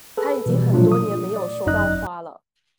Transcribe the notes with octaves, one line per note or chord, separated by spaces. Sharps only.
G#4 A4 B4
B2 E3 G3
A#2 F3 F#3 A3 D4 F4
D#6
D5
G1 F#2 D#4 D#5 F#6